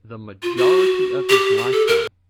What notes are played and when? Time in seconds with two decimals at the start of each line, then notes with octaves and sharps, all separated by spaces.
0.43 F4
0.57 F#4
1.29 G4
1.57 G4
1.72 A4
1.88 A#4